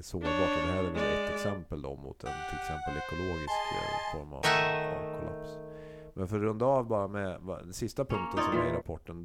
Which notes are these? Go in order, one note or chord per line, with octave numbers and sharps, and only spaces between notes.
D4 C#5
G#3 D5
G4 F#5
C5
G#4 D#5 G#5 A5 C6
D#3 A3 D#4 E5 F#5 G#5
A#3 C#4
D#4 F4 C#5 D5
A#2 E3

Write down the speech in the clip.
sårbart. Och det här är väl ett exempel då mot en till exempel ekologisk eh, form av, av kollaps. Men för att runda av bara med den sista punkten som är i rapporten.